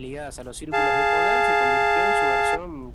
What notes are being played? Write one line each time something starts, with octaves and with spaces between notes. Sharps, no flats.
G#4 F5 A5